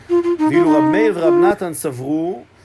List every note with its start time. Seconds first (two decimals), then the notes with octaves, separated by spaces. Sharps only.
0.10 F4
0.23 F4
0.39 D#4
0.53 F4
0.66 D#4
1.23 F4